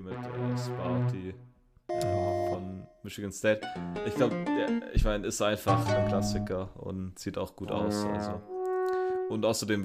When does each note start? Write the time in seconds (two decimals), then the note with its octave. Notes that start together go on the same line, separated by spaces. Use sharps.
0.11 B2
1.89 F4 D#5 F5
3.63 F#5
3.76 F2
3.96 G#3
4.16 D3
4.31 F3
4.46 D4
4.68 A#3
5.68 A#2 D#3 C#4 D4 G5 C#6
5.86 G#2 F#4 D#5 A5
7.66 G#2
8.49 F#4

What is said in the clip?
mit äh, Sparty ähm, Oh. von Michigan State. Ich glaube, ja, ich meine, ist einfach ein Klassiker und sieht auch gut aus. Also. Und außerdem